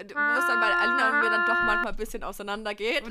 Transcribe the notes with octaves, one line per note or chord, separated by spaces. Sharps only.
D4
F4
C4
D4
F4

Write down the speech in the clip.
wo es dann bei Alina und mir dann doch manchmal ein bisschen auseinander geht.